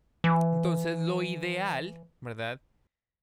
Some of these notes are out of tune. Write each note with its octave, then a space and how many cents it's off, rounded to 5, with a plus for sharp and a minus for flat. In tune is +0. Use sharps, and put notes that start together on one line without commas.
E3 +20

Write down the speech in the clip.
Entonces, lo ideal, ¿verdad?